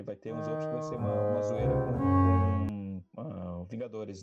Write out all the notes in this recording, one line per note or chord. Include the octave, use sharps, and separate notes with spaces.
D#3
G#2
C#2 C3
F#2 C#4